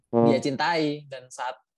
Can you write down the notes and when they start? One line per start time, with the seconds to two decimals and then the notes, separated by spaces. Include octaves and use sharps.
0.13 A#2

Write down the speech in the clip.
dia cintai. Dan saat